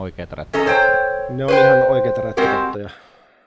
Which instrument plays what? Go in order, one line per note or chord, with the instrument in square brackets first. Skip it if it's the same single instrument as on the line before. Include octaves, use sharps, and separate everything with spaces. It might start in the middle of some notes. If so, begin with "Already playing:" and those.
[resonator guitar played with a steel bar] C#4 A4 D#5 A#5
A4 C5 C#5 G5
B4 C5 G5
G#3 C4 F#4 G4 A#4